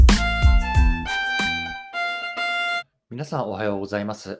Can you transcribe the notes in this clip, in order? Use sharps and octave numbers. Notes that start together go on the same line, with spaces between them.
F5
A5
G5
F5
F5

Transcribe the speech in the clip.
皆さんおはようございます。